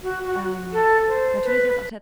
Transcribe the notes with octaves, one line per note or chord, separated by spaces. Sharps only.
F#4
F#4
A4
C5
B4